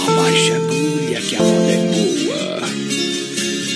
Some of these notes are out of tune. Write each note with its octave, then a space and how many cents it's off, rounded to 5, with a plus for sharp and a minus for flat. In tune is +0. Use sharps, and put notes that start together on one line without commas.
E3 +0 A4 +25
F3 +0 A3 +0